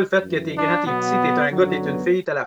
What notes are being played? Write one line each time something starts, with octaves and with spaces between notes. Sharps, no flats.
F#2 E3
D4
B2 F#3 B3
F#2 D3 F#3
B3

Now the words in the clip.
le fait que t'es grand, t'es petit, t'es un gars, t'es une fille, t'as la